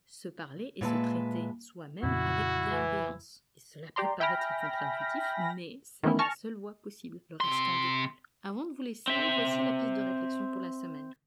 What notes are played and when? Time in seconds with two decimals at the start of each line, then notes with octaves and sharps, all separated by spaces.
0.81 A#2 G#3 B4 E5 A5
2.03 F2 A#2 C#3 E4 F#4
2.71 E3
3.96 G4 D5 A#5 C6
4.20 E5 G5 G#5 B5 F6 A#6
6.03 D#3 E3 A3 B3 C#4 E4
6.19 G#5 A5 C#6 F6 A#6
7.41 C3 C6
9.07 C4 E5